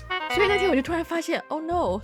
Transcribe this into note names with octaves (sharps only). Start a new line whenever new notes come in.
F#4
D#4
B3
A#3
B3